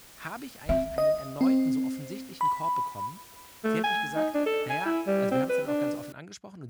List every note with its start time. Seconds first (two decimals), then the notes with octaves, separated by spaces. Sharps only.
0.69 C4 E5
0.98 D#5
1.41 C4
2.41 B5
3.64 A3
3.84 G#5
4.16 D#4
4.35 D4
4.46 A4
4.70 G#5
4.86 E4
5.07 G3
5.31 C4
5.50 B4
5.67 D4